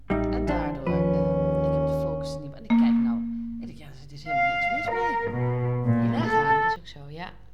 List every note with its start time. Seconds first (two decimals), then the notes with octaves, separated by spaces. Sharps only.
0.10 A1 G3 D#4 E5
0.47 E3 D4 C5
0.87 D#2 F3 C#4 B4
2.70 A#3
4.29 F5
4.93 A#4
5.33 B2
5.85 A#2
6.24 A4